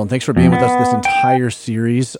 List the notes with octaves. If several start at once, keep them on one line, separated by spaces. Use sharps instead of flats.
F2
B3
G5